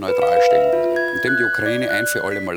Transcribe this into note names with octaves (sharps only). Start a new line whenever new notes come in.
B4
F5
B4
E5
F4
G#6
G#6
F#6
D5
F#6
B6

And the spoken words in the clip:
neutral stellen würde. Indem die Ukraine ein für alle Mal